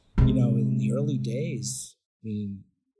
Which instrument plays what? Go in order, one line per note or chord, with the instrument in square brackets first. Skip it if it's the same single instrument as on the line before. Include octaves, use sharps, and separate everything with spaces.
[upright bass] C3 G#3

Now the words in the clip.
you know in the early days I mean